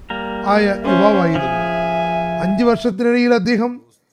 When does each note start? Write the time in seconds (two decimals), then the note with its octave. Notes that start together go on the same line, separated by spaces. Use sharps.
0.10 G3 A#3 A#4
0.84 C#4 C5 E5
1.35 F3 G#4 G#5